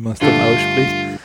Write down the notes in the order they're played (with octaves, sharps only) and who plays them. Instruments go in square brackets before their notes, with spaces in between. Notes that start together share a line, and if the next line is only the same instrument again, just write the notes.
[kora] G2 D3 A3 [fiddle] F4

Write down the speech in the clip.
man es dann ausspricht,